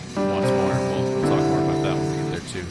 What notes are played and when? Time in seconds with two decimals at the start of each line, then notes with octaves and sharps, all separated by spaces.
0.17 G3 D4
0.43 C3
0.70 C3
0.96 C3
1.23 D3 E4